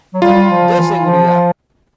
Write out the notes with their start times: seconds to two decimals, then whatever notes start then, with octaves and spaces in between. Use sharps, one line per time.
0.14 F#3
0.22 G3 F4
0.51 F3
0.78 E3
1.06 F3